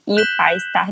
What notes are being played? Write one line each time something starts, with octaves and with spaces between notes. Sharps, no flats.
F#6 G6 B6 E7 F#7 G7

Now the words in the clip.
e o pai estar